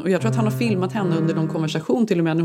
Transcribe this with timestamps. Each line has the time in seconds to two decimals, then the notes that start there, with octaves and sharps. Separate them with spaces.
0.20 C3
0.95 D#3 G3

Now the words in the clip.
Och jag tror att han har filmat henne under någon konversation till och med när